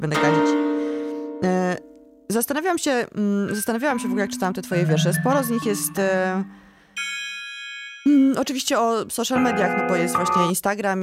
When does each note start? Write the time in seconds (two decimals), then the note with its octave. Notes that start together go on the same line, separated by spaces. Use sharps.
0.14 A3 C4 D4 D#4 A#4 D#5
3.49 G6
3.90 B3
4.72 D#3
4.89 F3
5.14 A6
5.32 C#6
5.62 D4
5.97 G3
6.97 F6 G#6 C#7 D#7 G7
9.36 F3 B3 G#4 G5
10.15 F#3 A5 D6 D#6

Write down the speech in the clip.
będę kadzić. E, Zastanawiam się, mm, zastanawiałam się w ogóle, jak czytałam te twoje wiersze. Sporo z nich jest... e, mm, Oczywiście o social mediach, no bo jest właśnie Instagram,